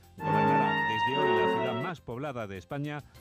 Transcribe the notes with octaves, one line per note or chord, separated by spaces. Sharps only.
D#3 G#3 C#4 A5
A#5
F#3 A3 C4
E5